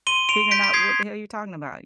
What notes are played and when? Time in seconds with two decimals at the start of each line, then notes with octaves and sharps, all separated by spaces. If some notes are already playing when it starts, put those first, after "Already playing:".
0.07 C6 D#7 G7
0.29 C6 D7 F7
0.51 G6 B6 D7
0.64 B6
0.74 D#6 G#6 C7